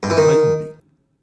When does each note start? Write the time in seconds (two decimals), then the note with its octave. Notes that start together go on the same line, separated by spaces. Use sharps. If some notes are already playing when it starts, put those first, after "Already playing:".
0.03 G2
0.10 E3
0.17 D#3